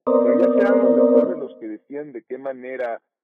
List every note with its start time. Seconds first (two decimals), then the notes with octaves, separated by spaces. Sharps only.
0.07 B3 C4 A#4 C5 D5 D#5